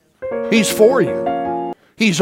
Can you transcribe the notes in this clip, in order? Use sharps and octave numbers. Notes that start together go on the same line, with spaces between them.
C5
A#3 C#5
C#4
C#5
F3
C#5
F3
A#3 C#5
C#4 F5
F3 G#5